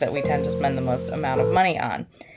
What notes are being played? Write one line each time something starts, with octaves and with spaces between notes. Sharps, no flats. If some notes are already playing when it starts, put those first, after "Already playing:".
C#5
F2 C3 F3 A3 A#4 C5
A2 F3 A4 B4